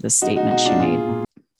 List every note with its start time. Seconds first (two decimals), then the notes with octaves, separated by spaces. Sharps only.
0.22 G#3 D#4 F#4
0.36 D#4 F#4
0.51 B2 D#4 F#4
0.66 D4 F4
0.80 A#2 F4 G#4
1.09 A#2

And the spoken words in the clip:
the statement she made.